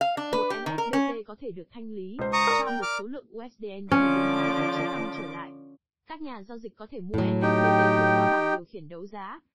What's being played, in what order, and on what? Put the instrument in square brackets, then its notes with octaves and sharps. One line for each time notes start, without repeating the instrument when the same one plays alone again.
[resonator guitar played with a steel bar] F5
D4
B4
G4
D#3
A#4
C#4
[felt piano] C#2 C5
[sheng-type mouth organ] A#5 C#6 D#6
[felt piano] A#4 D5
[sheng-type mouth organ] G5
D6 F6
[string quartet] D3 F3 D6 [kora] C#4
[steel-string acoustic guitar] A2 F#3
[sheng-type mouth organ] D#4 G4 G5